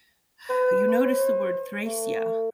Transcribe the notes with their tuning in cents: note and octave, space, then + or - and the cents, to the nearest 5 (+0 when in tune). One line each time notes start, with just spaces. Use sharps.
B4 +35
C5 +45
A3 +40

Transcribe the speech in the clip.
you notice the word Thracia